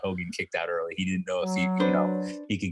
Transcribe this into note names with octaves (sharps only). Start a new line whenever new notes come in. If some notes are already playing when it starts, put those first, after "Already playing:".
F#3
D4 B4 C5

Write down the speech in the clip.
Hogan kicked out early. He didn't know if he you know he could